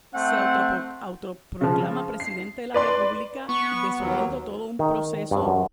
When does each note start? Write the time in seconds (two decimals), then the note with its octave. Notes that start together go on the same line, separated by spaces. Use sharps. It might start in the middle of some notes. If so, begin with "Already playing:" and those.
0.14 A3 C4 F#5
1.61 C#3 F3
2.20 C7
2.74 B4 D5 C6
3.49 B3 C#6
3.98 D#2 F#3
4.79 D#3
5.31 G2
5.47 F#2